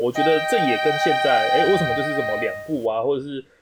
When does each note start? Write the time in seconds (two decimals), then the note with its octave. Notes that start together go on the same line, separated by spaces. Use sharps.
0.16 D#5 G5